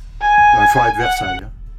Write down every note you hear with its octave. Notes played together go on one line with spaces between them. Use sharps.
G#5
F#5